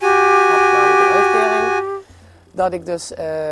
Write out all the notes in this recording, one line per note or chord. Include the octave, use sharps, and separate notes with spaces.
F#4 G4 G#5